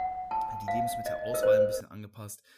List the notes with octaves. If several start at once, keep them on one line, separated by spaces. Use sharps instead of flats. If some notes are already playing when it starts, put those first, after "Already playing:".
Already playing: F#5
A5
F5
D#5
A#4
C5